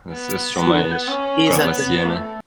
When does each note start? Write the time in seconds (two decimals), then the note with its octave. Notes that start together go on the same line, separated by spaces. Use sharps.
0.11 B3
0.59 B3
1.08 C#4
1.57 B3
2.06 A3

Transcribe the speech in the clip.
Esses são mais. Exatamente.